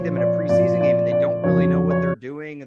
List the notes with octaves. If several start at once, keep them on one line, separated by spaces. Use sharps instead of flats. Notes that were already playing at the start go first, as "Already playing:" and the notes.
Already playing: A#2 F3 C5 C#5
D5
A#2 F3 D5
D5
D5
F2 C#3 F#3 C#5
C#5